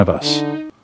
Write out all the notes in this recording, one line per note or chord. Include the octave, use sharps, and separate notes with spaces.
D3 D#4